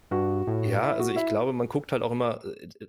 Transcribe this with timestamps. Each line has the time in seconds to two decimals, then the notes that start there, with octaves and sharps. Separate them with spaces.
0.11 G2 F#4
0.47 A2
0.82 E4
0.99 F#4
1.16 E4